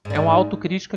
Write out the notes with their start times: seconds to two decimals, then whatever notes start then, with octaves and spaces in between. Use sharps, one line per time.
0.05 G#2
0.10 D3
0.15 G#2